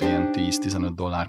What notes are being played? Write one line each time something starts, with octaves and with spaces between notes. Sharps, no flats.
D4 D#4 G4 C5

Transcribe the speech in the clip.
ilyen 10-15 dollár